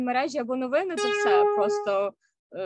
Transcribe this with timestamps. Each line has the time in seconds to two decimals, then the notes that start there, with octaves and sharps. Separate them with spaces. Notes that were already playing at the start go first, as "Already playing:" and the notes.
0.97 G#4